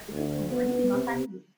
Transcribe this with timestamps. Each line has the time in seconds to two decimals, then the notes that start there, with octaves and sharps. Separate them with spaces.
0.11 D2
0.51 B3
0.93 C3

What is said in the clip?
itu semuanya dimakan gitu